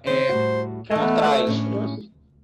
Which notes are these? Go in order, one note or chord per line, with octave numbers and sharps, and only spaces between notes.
D#3 C4 C5
A2 G3 F#4
E3 A3 D#5
A2 C#4 D4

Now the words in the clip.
é. É. Cara, trás. eu achei-